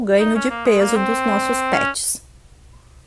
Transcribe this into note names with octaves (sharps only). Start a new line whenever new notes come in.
D#4
C#4
A#3
G#3
A#3
C4
C#4